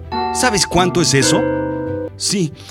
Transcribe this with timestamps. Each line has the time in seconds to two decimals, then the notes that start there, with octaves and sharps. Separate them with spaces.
0.12 A#3 F#4 A5
0.75 C3 A#3
1.20 D#4 B4 C5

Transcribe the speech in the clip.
¿Sabes cuánto es eso? Sí,